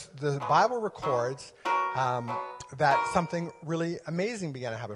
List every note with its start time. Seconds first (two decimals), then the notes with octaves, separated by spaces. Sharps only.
0.40 B2 G#3 B3
1.02 D#3 F#3 B3
1.65 B2 F#3 B3 F#4 A#4
2.28 B2 F#3 B3
2.90 D#3 G#3 B3 F#4 A#4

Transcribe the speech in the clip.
the, the Bible records um, that something really amazing began to happen.